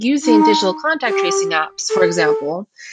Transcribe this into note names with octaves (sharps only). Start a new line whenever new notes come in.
D#4
G4
A4
A4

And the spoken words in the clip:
using digital contact tracing apps, for example,